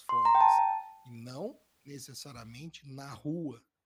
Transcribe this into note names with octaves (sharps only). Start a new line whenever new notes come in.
C6
A#5
G5
A5